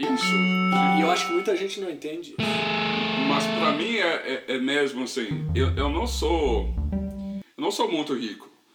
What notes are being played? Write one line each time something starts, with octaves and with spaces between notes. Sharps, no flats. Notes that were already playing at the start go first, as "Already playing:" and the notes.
A4
F#3 E6 C#7 F7
G3 F#5
A3 G#4
D#3
F2
C2
A#1
D2
G3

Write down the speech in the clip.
isso. E, tipo, e eu acho que muita gente não entende isso. Mas para mim é, é, é mesmo assim, eu, eu não sou eu não sou muito rico,